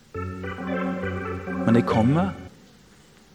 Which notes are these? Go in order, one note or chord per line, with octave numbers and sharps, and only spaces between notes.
F#2 A4
G4 B4
F#3 C4
D5
A4 C5
F#2 G4 B4
G4
A4
F#3 C4 G4
A4
F#2 D5 F#5